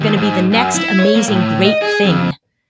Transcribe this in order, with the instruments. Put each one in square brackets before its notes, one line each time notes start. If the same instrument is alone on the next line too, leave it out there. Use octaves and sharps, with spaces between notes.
[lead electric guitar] D#2
G#2
F#2
E4
C#5
A#3
A2
D#5
G#4
F2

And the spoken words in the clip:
going to be the next amazing, great thing.